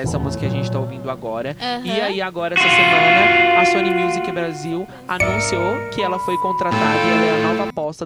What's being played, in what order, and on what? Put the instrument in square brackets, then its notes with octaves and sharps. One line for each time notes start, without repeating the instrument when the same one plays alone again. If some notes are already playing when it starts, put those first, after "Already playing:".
[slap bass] D1 E2 B2
A2
A#2 F#3
[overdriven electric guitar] F4 F#4
[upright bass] G#2 [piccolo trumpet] A#4 [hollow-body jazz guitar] D5 E5 [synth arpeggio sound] C#7
[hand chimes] B5
[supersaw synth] A2 [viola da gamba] F4 A4 [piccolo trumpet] G5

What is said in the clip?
essa música que a gente tá ouvindo agora. E aí agora, essa semana, a Sony Music Brasil anunciou que ela foi contratada e ela é a nova aposta